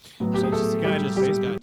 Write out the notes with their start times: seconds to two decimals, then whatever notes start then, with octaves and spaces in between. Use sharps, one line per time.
0.20 A2 F#3 B3
0.34 G4
0.44 G#4
0.52 A3 A4
0.85 G3 G4
1.16 G3 G4